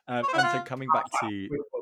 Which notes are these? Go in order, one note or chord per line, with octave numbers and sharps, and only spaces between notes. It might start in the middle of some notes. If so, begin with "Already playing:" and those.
C#5
C5
E4
F#5
F4